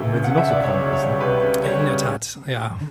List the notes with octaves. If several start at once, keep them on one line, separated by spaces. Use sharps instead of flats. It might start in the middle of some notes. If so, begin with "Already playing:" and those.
Already playing: C#2 C#3 E3 E5
C#3
F#5
C#2 E5
D5
C#2
C#5
C#3
C#5
G3
C#2 B4
C#3
G3 C#5
C#3